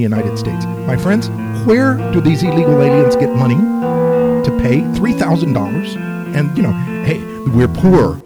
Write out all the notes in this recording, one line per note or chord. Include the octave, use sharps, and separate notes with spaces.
A2 A#3
F3
F3
A2
A2
A2
F3 A#3
G4
B3
A#3
B3
C4 G4
A#3
A#3
E3 B3
A#3
A#3
E3
C#4
G3
A3
F3
F3
F3
A3
A3
E2
C#3